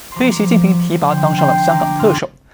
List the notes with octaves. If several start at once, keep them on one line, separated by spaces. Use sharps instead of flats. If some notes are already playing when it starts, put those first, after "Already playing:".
F3 A#5 C6 D6
F3
D3 G5 C6
G5 A#5 C6
D4
A#5 D6
A#2 C6 F6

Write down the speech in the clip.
被习近平提拔当上了香港特首。